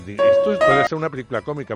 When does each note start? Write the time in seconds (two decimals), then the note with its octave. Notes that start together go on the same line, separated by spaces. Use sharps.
0.19 C#5
0.61 D#5
0.71 F5